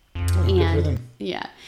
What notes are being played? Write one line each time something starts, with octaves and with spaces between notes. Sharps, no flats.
F2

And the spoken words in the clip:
Oh, And yeah,